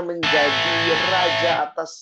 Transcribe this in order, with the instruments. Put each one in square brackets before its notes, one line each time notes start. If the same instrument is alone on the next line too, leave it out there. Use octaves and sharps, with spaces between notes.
[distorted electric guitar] E3 A3